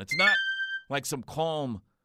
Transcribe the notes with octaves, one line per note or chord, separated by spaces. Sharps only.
C7
C#7
A6
G6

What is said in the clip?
It's not like some calm,